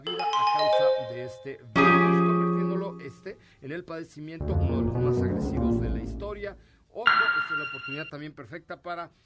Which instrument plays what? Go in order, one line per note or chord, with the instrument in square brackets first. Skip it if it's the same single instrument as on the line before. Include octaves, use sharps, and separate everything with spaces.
[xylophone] A4
G#5
C6
G#5
D#5
C5
[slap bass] F3 [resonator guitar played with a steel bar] C#4 G4 G#4
[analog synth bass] D2
F2
A#2
F#1
B2
F#2
D2
C#2
A#2
A1
A1
[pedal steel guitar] F6